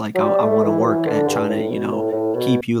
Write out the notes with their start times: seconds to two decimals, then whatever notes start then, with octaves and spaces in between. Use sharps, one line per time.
0.15 F#3
0.22 G3
0.42 A3
0.64 E3
0.80 F#3
0.85 E3
1.07 D3
1.27 G2
1.49 A2
1.70 B2
1.92 A2
2.12 A2
2.34 B2